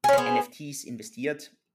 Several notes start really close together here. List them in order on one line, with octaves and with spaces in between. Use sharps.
G#4 C#4 C5 B3